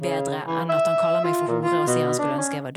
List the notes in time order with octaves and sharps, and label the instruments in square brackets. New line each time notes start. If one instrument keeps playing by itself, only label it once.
[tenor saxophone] C#3
E3
E5
F4
A#2
F4
B2
D4
C#4